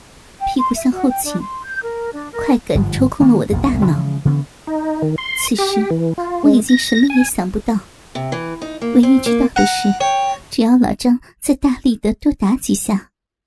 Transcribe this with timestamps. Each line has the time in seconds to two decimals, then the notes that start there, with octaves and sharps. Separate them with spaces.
0.39 G5
0.58 C6
0.75 E5
0.92 F#4
1.10 G5
1.23 D4
1.40 C6
1.63 G6
1.83 A#4
2.13 D4
2.33 A#4
2.75 G1 G#2 F3
3.20 D#3 A#3 C#4 D4
3.51 E1 A#1 F2 A#2
3.71 C2 F2 A2
3.86 C#3 E3 F3 G#3
4.25 C#3 E3 B3 C#4
4.67 D#4
5.02 D#3
5.18 C6
5.59 G4
5.90 E3
6.18 F4
6.44 G#3
6.69 A#6
7.10 G#5
8.15 C3
8.32 E3
8.62 D#4
8.81 A#3
9.03 C4
9.26 A#3
9.56 F#5 A#5
10.01 C#5 G5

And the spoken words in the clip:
屁股向后倾，快感抽空了我的大脑。此时我已经什么也想不到，唯一知道的是，只要老张再大力的多打几下，